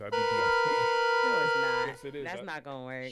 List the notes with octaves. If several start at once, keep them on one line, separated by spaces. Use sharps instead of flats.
A#4 B4 B5 F6